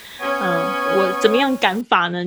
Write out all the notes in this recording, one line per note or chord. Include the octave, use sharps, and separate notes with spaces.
B3 C#4 C#5 G#5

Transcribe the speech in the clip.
嗯，我怎么样赶法呢？